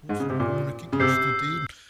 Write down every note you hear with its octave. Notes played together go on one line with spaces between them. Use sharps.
G#2
C#3
C3
A#2
C#3
C3 E6 G6 C7